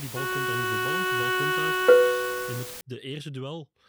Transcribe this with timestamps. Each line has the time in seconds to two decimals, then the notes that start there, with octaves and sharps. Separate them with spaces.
0.17 F#4
1.88 B4